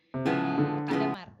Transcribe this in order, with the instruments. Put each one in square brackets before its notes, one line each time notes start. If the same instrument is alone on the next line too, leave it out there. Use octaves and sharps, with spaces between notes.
[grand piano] C3
[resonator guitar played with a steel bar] A2 F3 G#3 B3 [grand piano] C#3
[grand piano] D3
[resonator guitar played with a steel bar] A2 F3 G#3 B3 [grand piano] C#3